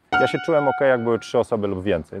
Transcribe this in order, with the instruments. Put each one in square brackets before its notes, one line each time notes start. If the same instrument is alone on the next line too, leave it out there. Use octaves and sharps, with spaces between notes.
[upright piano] F#5 F6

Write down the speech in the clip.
Ja się czułem ok, jak były trzy osoby lub więcej.